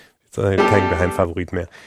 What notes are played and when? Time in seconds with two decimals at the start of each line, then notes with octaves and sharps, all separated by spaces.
0.58 G3 B3 D4 G4 A4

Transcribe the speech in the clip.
halt kein Geheimfavorit mehr.